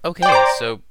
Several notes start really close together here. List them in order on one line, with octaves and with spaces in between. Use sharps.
G5 D5 C5 D6 A#5